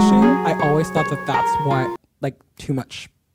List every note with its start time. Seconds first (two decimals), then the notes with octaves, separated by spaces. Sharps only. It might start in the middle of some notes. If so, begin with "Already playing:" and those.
Already playing: F#3
0.22 G#4
0.59 C#5
0.96 C#5
1.34 A#4
1.71 F4